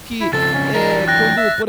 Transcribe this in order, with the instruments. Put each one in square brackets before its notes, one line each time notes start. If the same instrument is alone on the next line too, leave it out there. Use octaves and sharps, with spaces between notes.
[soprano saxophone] E4
[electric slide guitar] C#3 F3 C4 [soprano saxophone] A4 [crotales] A6
[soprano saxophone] C#4
[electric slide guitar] E3 F#3 D4 [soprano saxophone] A#4
[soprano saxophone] G5 [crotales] F#6 A#6
[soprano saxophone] E5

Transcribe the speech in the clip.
que, é, quando, por